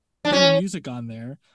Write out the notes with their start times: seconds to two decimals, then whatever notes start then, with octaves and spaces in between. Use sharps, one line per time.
0.25 D4
0.32 C#4